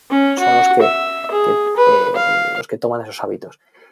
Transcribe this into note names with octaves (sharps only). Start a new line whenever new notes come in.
C#4
F#4
E5
G#4
B4
F5